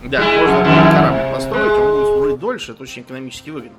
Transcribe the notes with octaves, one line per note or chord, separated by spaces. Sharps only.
G3 G#3 E4
F2
F2 D#3 E4
C3
G#3